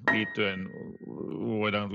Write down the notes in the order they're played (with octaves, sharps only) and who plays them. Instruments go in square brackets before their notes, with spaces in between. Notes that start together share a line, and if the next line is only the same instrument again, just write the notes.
[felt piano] A#6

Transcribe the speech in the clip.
liittyen voidaan